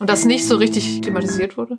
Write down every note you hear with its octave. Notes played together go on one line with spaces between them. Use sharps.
E3 C7
A2
A2
G2 A#6
G#6